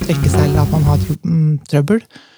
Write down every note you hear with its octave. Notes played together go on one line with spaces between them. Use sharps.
D#3
C#3
F2
F#2
G#2
F#2
F2
F#2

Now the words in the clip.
å trekke seg, eller at man har mm, trøbbel.